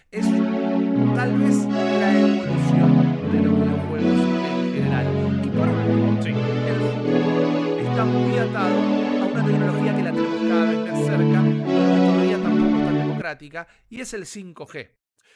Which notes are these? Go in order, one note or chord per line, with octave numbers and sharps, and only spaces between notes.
F#3 A3 C#4
B2 G#3 C#4
G#3 C#4 F#4 C#5 E5
E2 C#3 E3 G#3 B3
F#2 D3 A3
F#3 B3 E4 B4
F#2 C#3 G#3
A2 E3 G#3 B3
B2 G#3 D4 A4
E3 B3 D4 G#4 C#5
B2 G#3 B3 F#4
G#3 B3 D4 A4 C#5
D3 G#3 B3 D4
A3 E4 B4
D3 A3 E4
F#3 C#4 F#4 B4 E5
D3 A3 D4 F#4